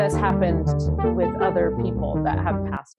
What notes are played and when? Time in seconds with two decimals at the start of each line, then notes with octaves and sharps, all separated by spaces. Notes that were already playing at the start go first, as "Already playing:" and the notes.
Already playing: D3 A4
0.12 D#2
0.30 G3
0.49 D#2
0.66 D3
0.85 D#2
0.98 G4
1.03 A#2 A4
1.22 C2 A4
1.40 G3 A4
1.59 C2
1.77 A#2
1.96 C2
2.14 D#3
2.33 F#2
2.50 G3